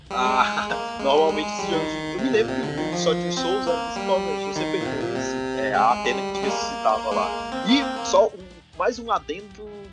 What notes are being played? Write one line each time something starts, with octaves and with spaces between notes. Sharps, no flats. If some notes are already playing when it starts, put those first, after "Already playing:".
G3
G#3
A#3
G#3
G3
G#3
G#3
G3
D#3
C3
A#2
C3
D3
D#3
F3
C4
A#3
G3
D#3
A#2
C3
A#2
C3
G#3
G#3
G3
G3
G#3
A#3
G#3
A#3
C4
A#3
C4
A#3